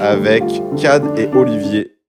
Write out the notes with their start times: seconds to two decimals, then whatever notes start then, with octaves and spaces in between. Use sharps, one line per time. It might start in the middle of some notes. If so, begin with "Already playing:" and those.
Already playing: G3
0.11 D2
0.41 F4
0.72 D3
1.02 D4
1.32 D4
1.63 D4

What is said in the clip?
avec Cad et Olivier.